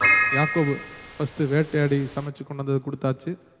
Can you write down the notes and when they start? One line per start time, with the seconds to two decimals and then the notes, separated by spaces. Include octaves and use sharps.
0.01 D#6 G#6 A#6 C7 D#7